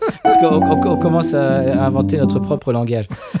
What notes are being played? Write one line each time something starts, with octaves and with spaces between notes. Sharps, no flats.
E4 F#5
F#2
G5
B3
E3
E4
F#2
G2
G2
G3